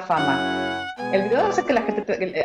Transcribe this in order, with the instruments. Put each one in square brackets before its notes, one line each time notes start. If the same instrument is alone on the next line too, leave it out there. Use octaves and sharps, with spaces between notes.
[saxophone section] F#2 C#3 F#3 C#4 E4 [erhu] F#5
[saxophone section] B2 G#3 B3 [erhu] G#5
[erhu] D5
[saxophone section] G#3 C#4 G#4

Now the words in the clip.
fama. El video hace que la gente te,